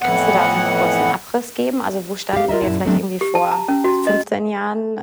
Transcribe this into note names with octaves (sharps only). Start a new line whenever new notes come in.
F2 A2 E3 B3 F#5
G4 F5
F4 A#4 D#5 E5
F#2 A#2 E4 A5
F#3 G3 A3 B3 C4 D4
G4
A5
A#5
C#4
F#4
D#5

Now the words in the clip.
Kannst du da so einen kurzen Abriss geben? Also wo standen wir vielleicht irgendwie vor 15 Jahren?